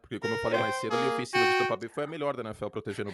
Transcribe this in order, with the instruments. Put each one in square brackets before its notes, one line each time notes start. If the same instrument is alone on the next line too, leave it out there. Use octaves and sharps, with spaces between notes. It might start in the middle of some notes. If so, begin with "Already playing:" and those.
[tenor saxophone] A#4
[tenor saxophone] C5 [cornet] G5
[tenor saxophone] A#3 [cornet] G#4
[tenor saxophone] F#4 [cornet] G5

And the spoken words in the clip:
Porque, como eu falei é. mais cedo, a linha ofensiva de Tampa Bay foi a melhor da NFL protegendo o